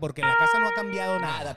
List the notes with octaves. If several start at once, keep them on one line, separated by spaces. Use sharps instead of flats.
A#4